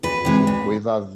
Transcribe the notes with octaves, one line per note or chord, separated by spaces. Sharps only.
D2 B4
C3 E3 G#3
D2